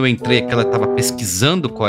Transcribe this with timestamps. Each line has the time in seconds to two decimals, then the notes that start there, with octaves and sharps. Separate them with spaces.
0.22 B2 B3 A4
0.55 G4
1.56 A3